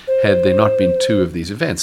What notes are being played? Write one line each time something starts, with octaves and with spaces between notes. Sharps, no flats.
C5